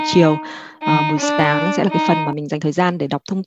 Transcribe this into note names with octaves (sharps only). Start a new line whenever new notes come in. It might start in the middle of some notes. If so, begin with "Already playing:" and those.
Already playing: D#4
D#4
D4
D#4